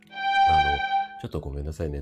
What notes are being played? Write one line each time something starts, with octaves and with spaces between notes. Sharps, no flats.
G5